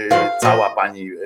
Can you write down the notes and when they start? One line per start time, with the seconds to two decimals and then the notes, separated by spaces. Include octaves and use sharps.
0.11 G2 D3 F3 F5
0.42 A#2 F3 D#5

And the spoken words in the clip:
cała pani,